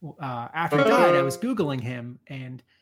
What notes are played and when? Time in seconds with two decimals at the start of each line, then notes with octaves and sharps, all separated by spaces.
0.72 D3
0.78 C#4
0.85 A3
0.91 C#4
0.97 F3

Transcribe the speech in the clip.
uh, after he died, I was Googling him and